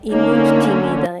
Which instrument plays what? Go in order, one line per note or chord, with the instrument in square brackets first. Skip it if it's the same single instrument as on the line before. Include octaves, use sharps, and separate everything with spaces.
[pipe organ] D3 C#4 [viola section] A#3 [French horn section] D#4 C#5